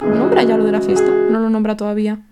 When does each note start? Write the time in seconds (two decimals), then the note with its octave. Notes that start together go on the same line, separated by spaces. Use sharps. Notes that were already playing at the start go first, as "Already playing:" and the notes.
0.01 C#3 E3 G#3 G#4
0.11 G#4
0.22 F#4
0.33 F#4
0.89 F#4
0.96 G#4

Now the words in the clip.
¿Nombra ya lo de la fiesta? No lo nombra todavía.